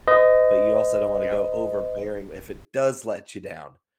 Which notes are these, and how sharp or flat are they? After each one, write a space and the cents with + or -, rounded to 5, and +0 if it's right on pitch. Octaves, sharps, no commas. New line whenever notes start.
C5 -45 D#5 +0